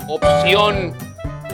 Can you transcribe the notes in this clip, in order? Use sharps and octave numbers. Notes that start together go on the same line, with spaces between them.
E2 D5 F#5
E2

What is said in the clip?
Opción